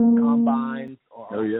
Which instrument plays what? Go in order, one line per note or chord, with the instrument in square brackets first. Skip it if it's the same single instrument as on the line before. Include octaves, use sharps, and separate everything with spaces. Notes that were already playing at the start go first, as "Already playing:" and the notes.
Already playing: [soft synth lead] A#3